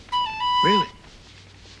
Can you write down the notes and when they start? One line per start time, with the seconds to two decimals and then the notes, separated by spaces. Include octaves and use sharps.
0.12 B5
0.26 A5
0.40 B5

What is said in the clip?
Really.